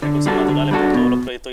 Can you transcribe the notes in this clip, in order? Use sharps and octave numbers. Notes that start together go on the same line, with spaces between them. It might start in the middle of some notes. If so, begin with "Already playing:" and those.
D3
G3 D4 F#4 A4
D3
G3 D4 F#4 A4
B2